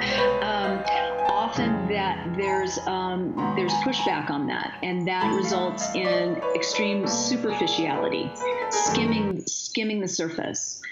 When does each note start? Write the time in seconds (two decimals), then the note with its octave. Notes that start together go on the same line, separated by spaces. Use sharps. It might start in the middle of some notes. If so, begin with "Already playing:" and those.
Already playing: C2 B2 G#3 B3 C#5
0.10 C5
0.18 B4 C#5
0.64 D#5 F5
0.85 G#5
0.94 F5 G5
1.18 G#5
1.25 G5 A5
1.55 F2 C#3 E3 G#3
2.41 B5
2.47 G#5 A#5
3.37 G#2 D#3 F#3 B3 A#5 C6
3.68 G#5 A#5
3.98 G#5 A#5
5.20 G2 E3 A3 A5 B5
5.44 F5
5.51 E5 F#5
5.81 D#5 F5
6.05 D5
6.12 C#5 D#5
6.42 B4 C#5
6.72 A4 B4
7.03 B2 G3 A#3 A4
7.49 G#4 A#4
7.94 A4 B4
8.40 B4
8.52 A#4
8.62 A4
8.73 G#4 A#4
8.86 F#2 D#3 F#3 A3 A4
9.08 A#4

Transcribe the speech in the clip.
um, often that there's um, there's pushback on that and that results in extreme superficiality skimming skimming the surface.